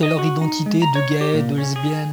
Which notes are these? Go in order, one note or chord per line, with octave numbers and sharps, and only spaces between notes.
D#5
F#4
D#4
G#3
A#5
C#5
G4
A#2
C#4
G#4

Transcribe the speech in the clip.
et leur identité de gay, de lesbienne,